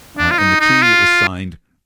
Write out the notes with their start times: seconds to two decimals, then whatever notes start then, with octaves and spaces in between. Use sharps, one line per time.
0.17 D4
0.31 F4
0.38 D#4
0.60 D#4
0.82 F4